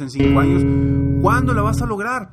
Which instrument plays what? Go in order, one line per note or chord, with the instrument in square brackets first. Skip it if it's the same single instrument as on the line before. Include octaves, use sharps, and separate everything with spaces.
[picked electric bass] E1 C#3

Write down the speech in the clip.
¿En cinco años? ¿Cuándo la vas a lograr?